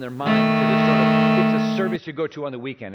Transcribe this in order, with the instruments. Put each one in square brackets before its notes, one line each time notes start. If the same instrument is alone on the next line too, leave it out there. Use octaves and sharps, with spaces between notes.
[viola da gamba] D#3 A3